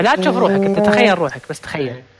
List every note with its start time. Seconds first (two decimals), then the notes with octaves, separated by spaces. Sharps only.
0.17 F#3
0.47 G3
0.76 G#3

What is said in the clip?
لا تشوف روحك أنت تخيل روحك بس تخيل.